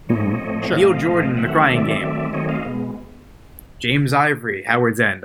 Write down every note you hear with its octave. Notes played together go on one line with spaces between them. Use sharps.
A2 F3 A3 C4 C#5 D#5
A2 F3 A3 C4
A2 F3 A3 C4 D#5 F5
A2 F3 A3 C4
D#3 F#3 A3 C4 E5 F#5
D#3 F#3 A3 C4 D5 E5
D#3 F#3 A3 C4
D#3 F#3 A3 C4 C#5 D#5
D#5 F5
B2 G#3 B3